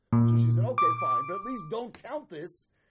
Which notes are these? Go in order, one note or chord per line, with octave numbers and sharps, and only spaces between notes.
A#2
D6